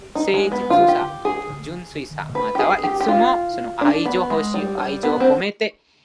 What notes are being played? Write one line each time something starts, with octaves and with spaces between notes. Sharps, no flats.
D#4
G#3
B3
F4
G4
G#4
B4
G4
G#4
G4
G4
F4
D4
B3
G#3
G3
G3
B3
C4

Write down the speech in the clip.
誠実さ、純粋さ、またはいつもその愛情欲しい、愛情を込めて、